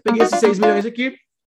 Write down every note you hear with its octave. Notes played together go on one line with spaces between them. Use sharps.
A#3
D#4 F#4
D4 F4
A#3 D4
D4 F4